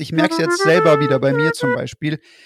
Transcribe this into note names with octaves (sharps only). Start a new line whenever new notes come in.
D#4
E4
F4
G4
A4
B4
A#4
B4